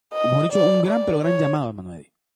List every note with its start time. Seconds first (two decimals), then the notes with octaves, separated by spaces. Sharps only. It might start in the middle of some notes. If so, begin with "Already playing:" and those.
0.13 D#5
0.52 D5
0.86 D5
1.25 C#5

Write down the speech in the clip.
o mejor dicho, un gran, pero gran llamado, hermano Eddie,